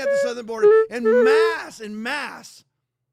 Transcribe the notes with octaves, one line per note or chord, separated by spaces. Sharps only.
C#5
G#4
A4
A4
B4
A4